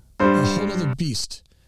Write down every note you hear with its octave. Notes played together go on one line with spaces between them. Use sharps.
G2 G3 C5